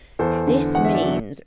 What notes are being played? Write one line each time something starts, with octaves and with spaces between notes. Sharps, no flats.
E2 A4 C5
D3
E2 F#5
E5
D5
F#3